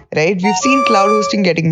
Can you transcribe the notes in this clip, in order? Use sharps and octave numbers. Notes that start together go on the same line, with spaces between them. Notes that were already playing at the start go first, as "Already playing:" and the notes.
F#5 A#5
C#5 D6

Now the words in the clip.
right? We've seen cloud hosting getting